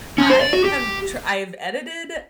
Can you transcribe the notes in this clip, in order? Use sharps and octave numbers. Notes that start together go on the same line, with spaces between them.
C#4
C5
D5
F#4
G4